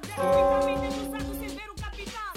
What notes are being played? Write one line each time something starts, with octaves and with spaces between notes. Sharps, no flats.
F#3 C4 C#4